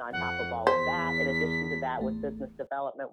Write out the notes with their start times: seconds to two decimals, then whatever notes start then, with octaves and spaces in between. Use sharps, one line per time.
0.12 F2 F#5
0.67 E2 C5 B6
1.98 A1 A3